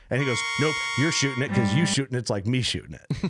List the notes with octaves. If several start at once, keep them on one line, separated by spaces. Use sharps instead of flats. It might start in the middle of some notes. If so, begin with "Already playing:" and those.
A#4 C6 C#6
G#2 G3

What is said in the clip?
And he goes, nope, you're shooting it because you shooting it's like me shooting it.